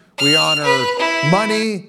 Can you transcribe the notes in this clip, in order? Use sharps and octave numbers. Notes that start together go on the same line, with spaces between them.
F6
B4
E4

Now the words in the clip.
we honor money.